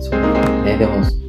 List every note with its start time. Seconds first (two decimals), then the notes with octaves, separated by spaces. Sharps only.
0.12 G#3 C4
0.23 A#3 D#4
0.34 G#3 C4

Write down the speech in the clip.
そうだからね、でも、